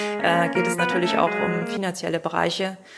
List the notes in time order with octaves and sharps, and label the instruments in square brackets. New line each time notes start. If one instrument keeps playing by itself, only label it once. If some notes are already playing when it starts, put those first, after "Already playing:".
Already playing: [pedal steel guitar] G#3 G#4
A#3 C#4
F3 A#3 A#4
B3 B4
A#3 C#4
A3 A4
F#3 G#3 G#4
A#3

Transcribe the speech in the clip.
äh, geht es natürlich auch um finanzielle Bereiche.